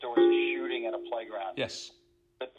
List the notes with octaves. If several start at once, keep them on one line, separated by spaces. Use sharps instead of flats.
D4 F4 G4 G#4 C5